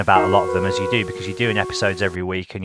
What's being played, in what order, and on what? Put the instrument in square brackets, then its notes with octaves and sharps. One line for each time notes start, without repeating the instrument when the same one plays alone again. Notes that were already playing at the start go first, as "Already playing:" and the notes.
[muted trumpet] D#4 [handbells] F#4 A#4
[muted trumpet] B4
[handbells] F#4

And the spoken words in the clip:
about a lot of them as you do because you're doing episodes every week and